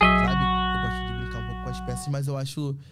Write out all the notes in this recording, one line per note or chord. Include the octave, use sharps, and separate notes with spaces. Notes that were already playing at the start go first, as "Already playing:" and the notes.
A#1 F#3 G#4 D#5 E5 C#6
F#4